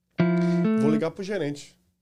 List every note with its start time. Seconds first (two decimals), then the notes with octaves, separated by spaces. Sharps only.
0.20 F3 E4
0.65 A3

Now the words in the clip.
vou ligar pro gerente.